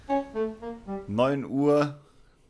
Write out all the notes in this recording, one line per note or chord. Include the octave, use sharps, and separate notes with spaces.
C#4
A3
A#3
G3